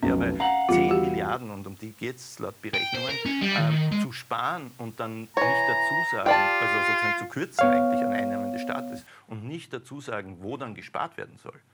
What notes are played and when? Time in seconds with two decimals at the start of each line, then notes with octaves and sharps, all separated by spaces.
0.03 F1 B1 C#4
0.40 F5 F#5 A#5
0.69 E2 G3 F4 C#7
0.89 F#4 G4
2.74 G5
2.94 C5
3.09 A#4
3.26 C#4
3.42 G3
3.59 D#3
3.92 G#3
5.37 E3 C#5 A#5
6.26 F4 G4 D5 A5
7.59 B3 C#5 F5